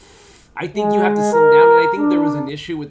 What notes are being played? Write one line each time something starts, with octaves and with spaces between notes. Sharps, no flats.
G#3
A#4
D4